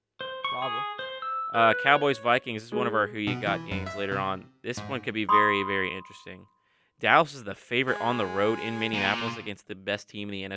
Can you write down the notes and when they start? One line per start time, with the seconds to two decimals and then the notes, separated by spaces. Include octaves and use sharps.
0.21 C5
0.45 C#6
0.62 G#4
0.99 C5
1.22 E6
1.55 B4
1.96 C#5
2.72 G#3
3.27 B2
3.46 E3
3.71 F#2
3.86 E5
4.12 C3
4.77 G#2
5.29 B5 C6 D#6
7.88 G#3
8.93 A#2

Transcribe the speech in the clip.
Probably. Uh, Cowboys Vikings this is one of our who you got games later on. This one could be very very interesting. Dallas is the favorite on the road in Minneapolis against the best team in the